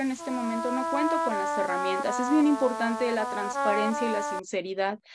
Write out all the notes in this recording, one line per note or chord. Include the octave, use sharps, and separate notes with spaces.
E4
D4
C#4
B3
A3
B3
C#4
D4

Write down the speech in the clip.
en este momento no cuento con las herramientas. Es bien importante la transparencia y la sinceridad,